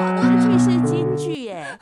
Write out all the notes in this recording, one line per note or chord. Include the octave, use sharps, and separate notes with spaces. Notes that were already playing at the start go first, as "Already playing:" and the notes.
Already playing: F#3
B2
B1
D3